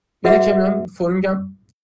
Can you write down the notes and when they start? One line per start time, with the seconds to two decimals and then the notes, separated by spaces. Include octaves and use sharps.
0.24 F#4 G#4 B4 E5 F#5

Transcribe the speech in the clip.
اینه که میان فور میگن